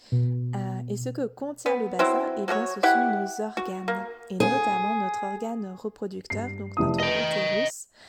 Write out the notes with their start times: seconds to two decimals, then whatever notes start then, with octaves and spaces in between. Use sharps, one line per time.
0.12 B2
1.66 B3
1.99 F#3 C4 E4
2.48 F#3 F#4 A#4 C#5
2.83 E4 G4 F#5
3.57 F#4
3.88 A#3
4.40 G#4
6.30 G2 C7
6.77 F1 E4 D#6
7.00 B4 D#5 G5